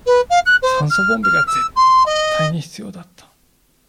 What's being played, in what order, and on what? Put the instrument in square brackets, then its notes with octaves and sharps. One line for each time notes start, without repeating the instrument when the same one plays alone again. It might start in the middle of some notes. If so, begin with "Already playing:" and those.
[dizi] B4
F5
F#6
C5
F6
F6
E6
C6
D#5